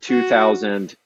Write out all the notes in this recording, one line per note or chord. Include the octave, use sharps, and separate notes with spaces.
F#4